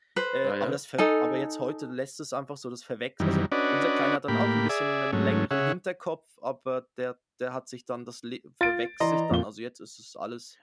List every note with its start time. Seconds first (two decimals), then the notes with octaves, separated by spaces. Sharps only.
0.16 B4 C5
0.98 D#4 A4 G#5
3.20 F#2 D#3 E3 G3
3.52 C#4 D4 F#4 B4 D5 D#5
4.28 A2 A#3 G4 B5
4.69 G#4 D5 E5
5.13 G#2 F#3 A3 C#4
5.51 C#3 G#4 C#5 E5 F#5
8.61 F4 A6 D7
9.00 E3 D5 D#5 A#5 C6
9.31 F2 A#2 G7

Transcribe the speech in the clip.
Äh, Ah, ja? aber, das aber jetzt heute lässt es einfach so, das verwechselt. Also unser Kleiner hat dann auch ein bisschen einen längeren Hinterkopf, aber der, der hat sich dann, das Le- verwechselt sich dann. Also jetzt ist es alles.